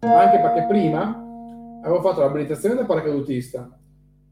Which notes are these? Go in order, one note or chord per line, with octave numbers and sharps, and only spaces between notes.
A#3 F5